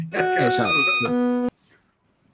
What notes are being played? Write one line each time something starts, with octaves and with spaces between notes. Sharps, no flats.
F#4
D#6
B3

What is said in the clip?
esatto.